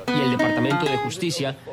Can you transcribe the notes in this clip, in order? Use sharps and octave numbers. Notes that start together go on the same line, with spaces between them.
B3
D#4
F3
G#4